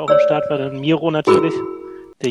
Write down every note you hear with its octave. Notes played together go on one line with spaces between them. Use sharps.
C#5 D5 E6
E4 F#4 G#4 A#4 B5 E6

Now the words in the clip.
auch am Start war. Dann Miro natürlich, der